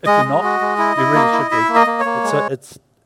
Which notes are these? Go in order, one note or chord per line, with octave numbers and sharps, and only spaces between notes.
G#3 D#5
G#3
F#4
G#3
E4
E4
A#3
E4
E4 E5
A#3
D#5
A#3
C#5
A#3
G#3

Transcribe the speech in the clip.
If you're not, you really should be. It's, a, it's,